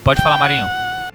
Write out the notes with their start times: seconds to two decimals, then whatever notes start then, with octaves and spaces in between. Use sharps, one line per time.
0.16 G5
0.44 F#5